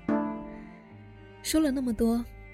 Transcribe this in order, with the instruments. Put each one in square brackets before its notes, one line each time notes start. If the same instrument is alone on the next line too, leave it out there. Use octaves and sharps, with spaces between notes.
[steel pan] A3 D4 E4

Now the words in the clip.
说了那么多，